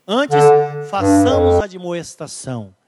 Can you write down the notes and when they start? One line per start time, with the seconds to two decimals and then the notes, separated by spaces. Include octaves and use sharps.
0.31 D3
1.00 G2
1.23 F2